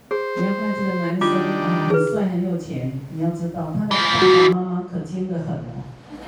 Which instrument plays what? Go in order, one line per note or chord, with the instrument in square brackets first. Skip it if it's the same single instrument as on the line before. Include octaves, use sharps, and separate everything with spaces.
[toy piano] G#4 [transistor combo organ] C5
[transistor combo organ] D#3 G3 D4 [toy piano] F4 D6
[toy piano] G#4 B4
[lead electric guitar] E3 F3
[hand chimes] F#4